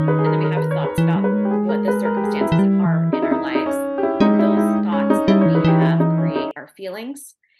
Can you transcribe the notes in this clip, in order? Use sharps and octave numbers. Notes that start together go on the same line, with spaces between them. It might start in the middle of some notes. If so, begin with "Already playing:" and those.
Already playing: D#3 C#4 D#4 C#5
B4
G#4
A#4
A#4
B4
C#5
B4
E3
G3
B4
G#3
G4
G#4
A#4
B4
A#4
G4
G#4
E4
E3
G3
E3
D#4
E4
D#4
D#4
C#4
G4
E4
G#3 D#4
E4
E4
C#4
D#4
G3 E4
E3 C#5
B4
E3 G4
E4
D#4
C#4
D#4